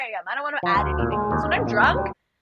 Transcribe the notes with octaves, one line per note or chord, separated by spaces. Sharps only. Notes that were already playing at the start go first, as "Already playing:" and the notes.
F3
D2
A#2
G#3
D#2
D#5
A1
A#2
D2
G3